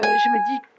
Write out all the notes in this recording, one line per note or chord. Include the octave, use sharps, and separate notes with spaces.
G#5